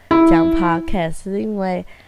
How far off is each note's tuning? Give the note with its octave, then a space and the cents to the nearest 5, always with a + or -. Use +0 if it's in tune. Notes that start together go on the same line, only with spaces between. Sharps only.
E4 -5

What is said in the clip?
讲 podcast，是因为